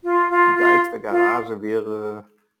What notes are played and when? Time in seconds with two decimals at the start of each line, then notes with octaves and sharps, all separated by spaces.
0.02 F4
0.30 F4
0.56 F4
1.10 F4